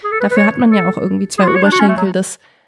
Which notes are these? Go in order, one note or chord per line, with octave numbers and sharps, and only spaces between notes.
G#4
A4
B4
B4
C#5
A4
G#4
F4
F#4
C#5
D4
F#4
C#4
A3
F#3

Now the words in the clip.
dafür hat man ja auch irgendwie zwei Oberschenkel, dass